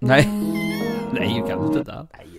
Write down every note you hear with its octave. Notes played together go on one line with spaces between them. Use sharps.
G#3
E3
A#3
F#2
D#3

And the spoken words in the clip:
Nei. Nei, vi kan jo ikke det.